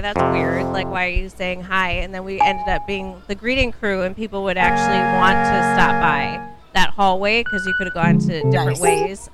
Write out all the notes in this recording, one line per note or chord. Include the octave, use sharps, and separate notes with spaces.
F2 C3
G#5
C#3 F#3 A#3 A#4 G#5
F#6
F#6
D3 F3 G#3
C3 A4
G4 G#4 G#5